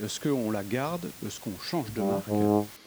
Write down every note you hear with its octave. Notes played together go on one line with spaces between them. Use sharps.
G2
G#2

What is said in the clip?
Est-ce qu'on la garde? Est-ce qu'on change de marque?